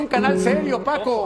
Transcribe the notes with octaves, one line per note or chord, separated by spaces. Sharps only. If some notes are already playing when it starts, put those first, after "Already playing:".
G#3
F#3
G#3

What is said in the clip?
un canal serio, Paco.